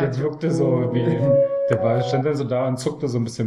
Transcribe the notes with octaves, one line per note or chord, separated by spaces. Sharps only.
E3
E3 C4 A#4
C#5
C3 B4 C5 E5 F#5